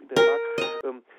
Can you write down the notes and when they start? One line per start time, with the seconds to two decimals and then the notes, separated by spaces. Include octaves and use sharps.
0.16 A#4
0.58 D#5 A#5